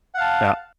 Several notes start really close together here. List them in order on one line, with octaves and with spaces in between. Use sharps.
F#5 F5 A5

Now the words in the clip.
Ja.